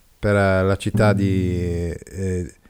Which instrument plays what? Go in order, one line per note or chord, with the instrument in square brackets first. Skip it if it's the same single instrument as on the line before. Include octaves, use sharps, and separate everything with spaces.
[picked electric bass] A2 G3 A#3